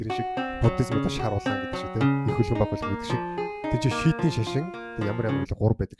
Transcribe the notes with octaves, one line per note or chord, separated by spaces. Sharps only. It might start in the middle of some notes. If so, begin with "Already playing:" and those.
F#4
C4
F#3
C#3
F#4
C4
F#3
C#3
G#4
D#4
A#3
F3
G#4
D#4
A#3
F3
F4
A#3
F3
C#3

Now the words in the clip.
Тэрийн шиг буддизм одоо шар улаан гэдэг шиг те их хөлгөн баг хөлгөн гэдэг шиг тийч шийтийн шашин тэгээ ямар ямар гэлээ гур байдаг?